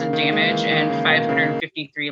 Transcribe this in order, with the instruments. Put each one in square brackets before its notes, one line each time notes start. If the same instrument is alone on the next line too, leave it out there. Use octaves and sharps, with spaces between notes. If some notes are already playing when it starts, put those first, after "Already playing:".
Already playing: [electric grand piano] C#3 [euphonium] A#3
[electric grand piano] D#3
G#3
E3
D#3
C#3
B2
C#3